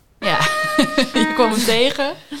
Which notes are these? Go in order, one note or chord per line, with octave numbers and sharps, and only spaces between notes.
D#5
D#4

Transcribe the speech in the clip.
Ja, je kwam hem tegen.